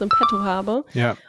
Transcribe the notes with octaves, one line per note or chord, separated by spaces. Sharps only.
E6
D6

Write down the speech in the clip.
im Petto habe Ja.